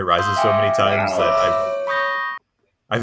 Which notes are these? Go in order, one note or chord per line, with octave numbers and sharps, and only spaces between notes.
F5 C6 D#6 E6 G6
E5 F5 G5 G#5 D6
C5 C#5 E5 B5 D6 E6
C#5
B5 C#6 D#6 G6 A#6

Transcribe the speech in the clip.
Rises so many times Wow. that I've I've